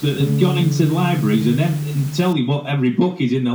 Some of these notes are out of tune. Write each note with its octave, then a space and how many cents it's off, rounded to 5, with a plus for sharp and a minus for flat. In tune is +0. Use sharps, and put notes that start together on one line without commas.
D3 -45
D3 +15